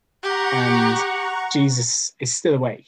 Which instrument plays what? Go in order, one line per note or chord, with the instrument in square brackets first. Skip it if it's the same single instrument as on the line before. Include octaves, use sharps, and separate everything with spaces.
[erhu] G4 [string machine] F#5 A#5 C#6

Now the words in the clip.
And Jesus is still awake.